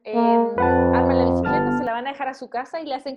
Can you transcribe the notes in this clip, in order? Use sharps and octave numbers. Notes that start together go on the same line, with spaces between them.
A#3
F2 B4 F#5 A5
G1 B3 A5 F6